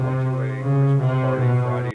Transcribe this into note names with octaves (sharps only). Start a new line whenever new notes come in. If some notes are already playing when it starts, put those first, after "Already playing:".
Already playing: C3
C#3
C3
B2